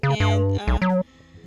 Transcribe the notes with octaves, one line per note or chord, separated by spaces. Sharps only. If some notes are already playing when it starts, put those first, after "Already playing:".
C#3
G2
B1
F#3